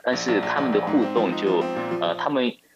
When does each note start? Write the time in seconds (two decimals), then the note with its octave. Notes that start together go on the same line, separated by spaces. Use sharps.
0.13 A#1
0.28 A#1
0.43 A#1
0.58 A#1
0.73 A#1
0.87 G#2
1.02 C4
1.17 F3
1.32 D#4
1.47 F3
1.61 C4
1.76 A#2
1.91 F3
2.06 F3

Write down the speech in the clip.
但是他们的互动就呃，他们